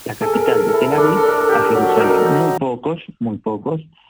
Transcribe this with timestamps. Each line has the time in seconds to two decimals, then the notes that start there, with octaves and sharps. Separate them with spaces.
0.21 G#4 A4
0.34 A#4
0.45 G#4 A4
0.57 A#4
0.68 E4 A4
0.81 A#4
0.93 D4 A4
1.05 A#4
1.17 A4
1.23 D4
1.28 A#4
1.41 A4
1.49 G4 A#4
1.64 A4
1.75 F#3 A#4
1.89 A4
2.00 D#4 A#4
2.12 A4
2.26 D#4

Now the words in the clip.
capital de Tel Aviv a Jerusalén. Muy pocos, muy pocos.